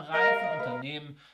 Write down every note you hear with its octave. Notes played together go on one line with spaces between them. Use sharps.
A#4 D#5
F5
D#5
B4